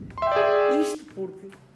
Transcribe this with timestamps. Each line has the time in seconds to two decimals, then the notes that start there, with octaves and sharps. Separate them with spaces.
0.18 C6
0.22 E5
0.27 G5
0.32 D5
0.36 G#4